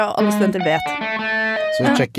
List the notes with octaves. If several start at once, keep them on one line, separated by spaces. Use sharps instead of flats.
G#3
F#5
D4
A3
A3
D#5
B3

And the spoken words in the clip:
jeg alle studenter vet. Så check